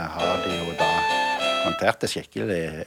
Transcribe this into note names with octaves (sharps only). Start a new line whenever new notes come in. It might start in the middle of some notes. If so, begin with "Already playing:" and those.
D2 C3 E3 E5
D3 G3 D4
D3 G3 D4 A5
C3 G3 D4 F4
C3 G3 D4 F4 E5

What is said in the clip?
har de jo da håndtert det skikkelig